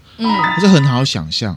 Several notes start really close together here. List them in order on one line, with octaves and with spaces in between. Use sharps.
B5 A#5 B6 D#6 A6